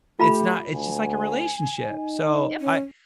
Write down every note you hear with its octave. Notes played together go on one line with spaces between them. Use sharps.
A3 F4 G4 A#5 B5
D2 G#5
D#4
C#4